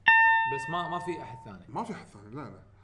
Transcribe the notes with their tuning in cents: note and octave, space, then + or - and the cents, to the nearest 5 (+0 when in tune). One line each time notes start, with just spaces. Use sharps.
A5 +45